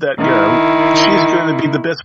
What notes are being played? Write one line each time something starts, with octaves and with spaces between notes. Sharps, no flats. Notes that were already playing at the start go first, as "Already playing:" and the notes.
D#3 E4